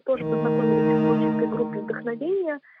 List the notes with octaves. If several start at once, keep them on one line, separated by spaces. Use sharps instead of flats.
D#3 A3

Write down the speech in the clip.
тоже познакомились в творческой группе «Вдохновение»